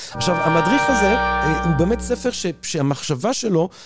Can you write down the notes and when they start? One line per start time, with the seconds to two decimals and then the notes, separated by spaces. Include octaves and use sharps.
0.14 E1 A#4 D5 G5
0.89 B1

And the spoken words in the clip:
עכשיו, המדריך הזה, אה, הוא באמת ספר ש, שהמחשבה שלו